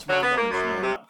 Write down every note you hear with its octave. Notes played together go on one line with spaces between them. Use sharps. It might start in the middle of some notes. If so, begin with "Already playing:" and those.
F#3
B3
A#3
F#2
C3